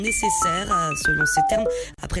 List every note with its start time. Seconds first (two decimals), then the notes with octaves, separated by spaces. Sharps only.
0.07 D7
0.23 A5
0.42 E6
0.57 F#7
0.71 D#6
0.91 E7
1.05 G6
1.21 F#6
1.37 G5
1.52 E5
1.66 B4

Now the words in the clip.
nécessaires, selon ces termes, après